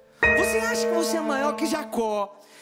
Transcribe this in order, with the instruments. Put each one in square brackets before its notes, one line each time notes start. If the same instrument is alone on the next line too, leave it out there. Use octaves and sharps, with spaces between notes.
[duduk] A3 [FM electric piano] A#4 D#5 [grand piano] A#6 D#7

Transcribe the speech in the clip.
você acha que você é maior que Jacó?